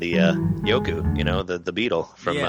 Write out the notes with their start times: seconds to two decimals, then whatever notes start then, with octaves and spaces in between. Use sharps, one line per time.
0.13 F#3
0.27 E3
0.42 G1
0.64 G#3
0.87 E2
1.04 D2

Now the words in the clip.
The uh, Yoku, you know, the the beetle from yeah.